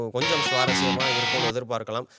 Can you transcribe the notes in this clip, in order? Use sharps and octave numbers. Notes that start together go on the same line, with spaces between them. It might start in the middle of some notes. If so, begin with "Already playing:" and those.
A#4 C#5
F#4
F#2
B3 A#4
D#3 F3